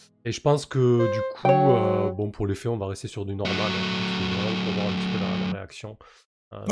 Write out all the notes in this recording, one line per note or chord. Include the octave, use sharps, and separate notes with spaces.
C5
F#3 C#5 G5
F#3 A3